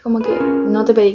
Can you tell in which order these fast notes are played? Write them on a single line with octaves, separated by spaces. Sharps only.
B4 G#4 F4 A#4 C#4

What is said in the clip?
como que no te pedí